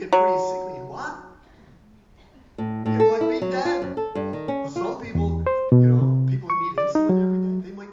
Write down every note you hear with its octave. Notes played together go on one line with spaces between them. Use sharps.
F#3
A2
A2
A4
E4
F#3
F4
F#2
A4
G2
D#3
C#4
F4
E2
C5
B2
C3
C#6
D5
D#4
F#3